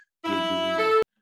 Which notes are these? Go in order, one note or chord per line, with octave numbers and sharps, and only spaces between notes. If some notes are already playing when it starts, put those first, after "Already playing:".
E4
A4